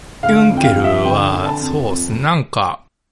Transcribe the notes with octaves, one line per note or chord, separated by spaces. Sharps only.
D3 F5
F2
G5
F5
F3
E5
D3 G5
D3
A5
F2
F2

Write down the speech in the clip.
ユンケルは、そうっす。なんか、